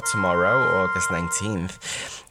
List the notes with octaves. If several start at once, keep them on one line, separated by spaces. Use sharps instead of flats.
A#4 C6